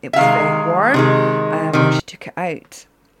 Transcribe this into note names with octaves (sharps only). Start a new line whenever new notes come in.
E5
C3 D#3 G#3 F5
C3 D#3 G#3
C3 D#3